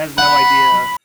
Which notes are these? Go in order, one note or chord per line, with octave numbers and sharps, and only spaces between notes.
F#5 B5